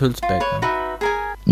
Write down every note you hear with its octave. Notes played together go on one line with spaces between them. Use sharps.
F4
B4 C#5
D#4 F#4 B4 E5
G#4 A#4 G#5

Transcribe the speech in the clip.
Hülsbeck, ne?